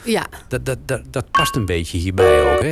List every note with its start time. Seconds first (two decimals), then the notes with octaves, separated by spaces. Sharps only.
1.35 C#6 G6 F7
2.20 F#4 A#4 D5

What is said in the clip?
Ja, Dat, dat, dat, dat past een beetje hierbij ook, hè?